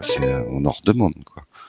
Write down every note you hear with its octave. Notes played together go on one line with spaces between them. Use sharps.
D4
B4
F#4
B4